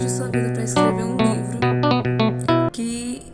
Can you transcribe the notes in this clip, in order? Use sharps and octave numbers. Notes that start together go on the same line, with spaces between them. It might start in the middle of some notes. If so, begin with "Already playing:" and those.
Already playing: B2 F#3
B2
F#3 D4
B2 A3
B2 B3
D4
B3
B2
A3
B2 E4